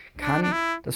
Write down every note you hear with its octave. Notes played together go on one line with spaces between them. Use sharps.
D4
D4
E4